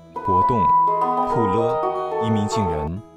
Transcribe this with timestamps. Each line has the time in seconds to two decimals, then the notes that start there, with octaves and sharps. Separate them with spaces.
0.16 B4
0.41 B5
0.87 G#3
1.01 B3
1.17 G5
1.32 A#4
1.58 D#5
1.83 F#4
2.11 A4
2.31 G5
2.52 A3